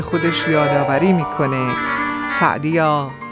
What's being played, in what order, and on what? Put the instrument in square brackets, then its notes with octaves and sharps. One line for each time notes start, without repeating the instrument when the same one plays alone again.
[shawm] E4
D4
[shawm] E4 [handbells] D5
[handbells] C#5 E5
D5 F#5
A#5
E5 G5
B5
F#5 A#5
B5 D6
C#6 E6
B5 D6
[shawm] E4 [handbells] B5 D6
[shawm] D4
[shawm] C#4 [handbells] C#6
[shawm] D4 [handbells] B5 D6
[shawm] C#4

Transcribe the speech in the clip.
خودش یادآوری می‌کنه سعدیا